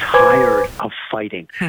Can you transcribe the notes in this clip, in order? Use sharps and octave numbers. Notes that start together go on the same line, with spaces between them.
B4 C5 G#5 D6 G#6